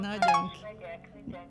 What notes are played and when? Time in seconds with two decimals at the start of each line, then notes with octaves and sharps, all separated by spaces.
0.22 F5
0.28 G#5
0.34 C#6